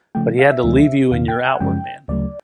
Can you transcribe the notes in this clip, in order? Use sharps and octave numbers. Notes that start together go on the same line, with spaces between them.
C#3 F3 A3 G5
F5
E5
D2 C3 D#3 F#3 A3
E2 C3 D#3 F5
G5
G#5
F#5
F#2 C#3 F3 G#3 C#4 G5
D2 C#3 F#3 A3 D5